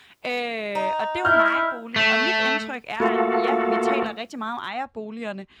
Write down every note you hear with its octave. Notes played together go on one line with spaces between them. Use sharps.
D#4
E4 F6 G6
A3
A3 A#3 F4 F#4 A4